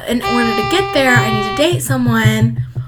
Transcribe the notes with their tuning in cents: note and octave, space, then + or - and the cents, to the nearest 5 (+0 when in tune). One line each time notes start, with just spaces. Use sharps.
G4 +20
G4 -25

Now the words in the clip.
In order to get there, I need to date someone.